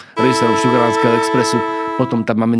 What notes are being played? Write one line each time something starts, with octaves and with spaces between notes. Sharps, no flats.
E4 A4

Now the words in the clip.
režisérom Sugarlandského expresu, potom tam máme